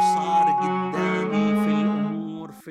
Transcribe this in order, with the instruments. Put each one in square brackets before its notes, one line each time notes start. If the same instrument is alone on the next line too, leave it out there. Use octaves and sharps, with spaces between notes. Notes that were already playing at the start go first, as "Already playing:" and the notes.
Already playing: [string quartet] F#3 [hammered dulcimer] G#4
[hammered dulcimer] C#4
[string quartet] F#3 [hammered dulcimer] F#4
[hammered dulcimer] A2 [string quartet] F#3
[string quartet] G#3 [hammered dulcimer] C4